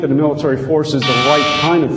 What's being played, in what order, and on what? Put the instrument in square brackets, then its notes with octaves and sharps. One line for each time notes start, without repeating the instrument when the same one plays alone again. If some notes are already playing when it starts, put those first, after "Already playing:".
[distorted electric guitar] D#4 A4 [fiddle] F#5 D6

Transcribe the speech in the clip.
that a military force is the right kind of